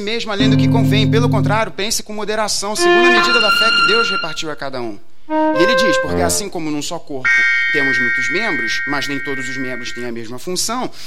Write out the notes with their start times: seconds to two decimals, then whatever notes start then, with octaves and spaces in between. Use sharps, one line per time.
0.40 G#2 D3 C4
2.79 F4
3.21 F6
5.29 D#4
5.54 C5
6.06 F2
7.25 F6 G6 A#6 C7 C#7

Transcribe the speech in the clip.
mesmo além do que convém, pelo contrário, pense com moderação, segundo a medida da fé que Deus repartiu a cada um. E ele diz: Porque assim como num só corpo temos muitos membros, mas nem todos os membros têm a mesma função,